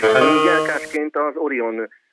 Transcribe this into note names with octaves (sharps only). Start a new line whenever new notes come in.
A2
A3
C3
D#3